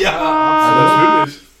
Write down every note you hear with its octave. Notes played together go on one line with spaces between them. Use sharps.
D#4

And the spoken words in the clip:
ja, absolut. Hallo? Natürlich.